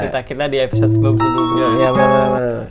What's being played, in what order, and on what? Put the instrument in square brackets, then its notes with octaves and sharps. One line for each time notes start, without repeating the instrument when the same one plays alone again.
[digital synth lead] A2 [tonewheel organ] E4
[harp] A#5 E6
[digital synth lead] C#6
[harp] G#3 C#5 G#5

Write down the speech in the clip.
cerita kita di episode sebelum-sebelumnya. Iya benar benar benar.